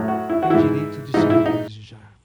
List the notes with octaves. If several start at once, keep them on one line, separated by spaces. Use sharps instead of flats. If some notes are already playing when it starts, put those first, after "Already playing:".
Already playing: A2 F#3
F#4
E4
F#4
G#2 E3 E4
G#2 E3 D#4
E4
D#4